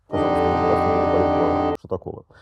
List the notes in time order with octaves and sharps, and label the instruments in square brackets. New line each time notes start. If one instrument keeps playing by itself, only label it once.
[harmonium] F2 D3 D4 D#4 G4 D#5